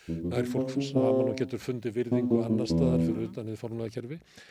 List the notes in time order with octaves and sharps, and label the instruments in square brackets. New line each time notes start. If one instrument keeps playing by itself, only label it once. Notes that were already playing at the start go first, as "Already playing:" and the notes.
[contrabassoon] E2
F2
B2
C3
C#3
C3
B2
A#2
A2
E2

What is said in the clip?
nær fólk saman og getur fundið virðingu annar staðar fyrir mm -hmm. utan því formulega kerfi